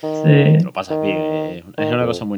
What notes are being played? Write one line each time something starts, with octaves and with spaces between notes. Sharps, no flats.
D#3
D#3
D#3
F2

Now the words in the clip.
te lo pasas bien. Es una cosa muy